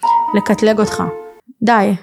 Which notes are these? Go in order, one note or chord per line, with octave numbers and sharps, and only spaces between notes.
A#5 B5
D#4
F4 A4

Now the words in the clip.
לקטלג אותך, די,